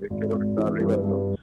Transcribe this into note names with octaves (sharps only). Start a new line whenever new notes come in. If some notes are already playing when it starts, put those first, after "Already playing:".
G#1
G#1
E3
G2
G2